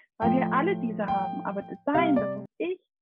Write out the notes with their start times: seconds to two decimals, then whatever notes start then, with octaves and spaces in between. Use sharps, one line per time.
0.22 A2 F3 G5
1.08 G5
1.94 C3 G3 F5
2.16 D5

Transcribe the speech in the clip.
weil wir alle diese haben. Aber das Sein, das was ich